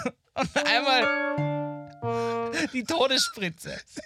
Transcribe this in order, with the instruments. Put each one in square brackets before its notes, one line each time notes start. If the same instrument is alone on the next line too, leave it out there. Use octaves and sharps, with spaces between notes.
[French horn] D4 [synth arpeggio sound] D5
[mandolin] C#5 D6 F6
[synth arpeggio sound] D3 [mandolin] F5
[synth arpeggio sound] A#2 [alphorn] A#3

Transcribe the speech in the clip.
und einmal die Todesspritze.